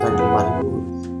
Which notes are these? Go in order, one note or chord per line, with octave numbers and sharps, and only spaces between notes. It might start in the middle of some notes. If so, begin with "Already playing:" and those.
Already playing: G#4 F#5
B4
F#5
E5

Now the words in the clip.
dari 5.000